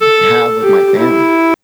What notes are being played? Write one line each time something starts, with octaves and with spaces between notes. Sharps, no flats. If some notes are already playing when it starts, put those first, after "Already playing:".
Already playing: A4
G4
E4